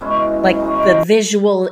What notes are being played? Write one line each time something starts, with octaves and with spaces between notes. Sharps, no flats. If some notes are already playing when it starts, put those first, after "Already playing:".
B2 G#3 C#4 E4
E3 G#3 D#4 F#4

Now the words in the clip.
like the visual.